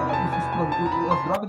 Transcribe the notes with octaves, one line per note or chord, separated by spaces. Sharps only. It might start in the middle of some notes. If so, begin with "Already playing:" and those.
Already playing: F1 E2 C3 B5
G#5
A5
G#5
G#5
A5
A#5
B5
C6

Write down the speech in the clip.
os, os, as drogas